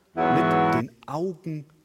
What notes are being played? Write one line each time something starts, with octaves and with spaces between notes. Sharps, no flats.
E2 G#2 F#3 B3 E4